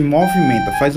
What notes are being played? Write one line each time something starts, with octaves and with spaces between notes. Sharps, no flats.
G5
G#5